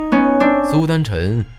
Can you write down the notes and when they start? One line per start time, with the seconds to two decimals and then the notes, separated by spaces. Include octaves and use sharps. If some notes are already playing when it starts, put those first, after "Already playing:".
Already playing: D#4
0.12 B3 C#4
0.40 C4 D4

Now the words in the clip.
苏丹臣。